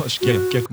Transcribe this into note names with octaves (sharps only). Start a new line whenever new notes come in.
F#4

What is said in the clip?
aš kiek, kiek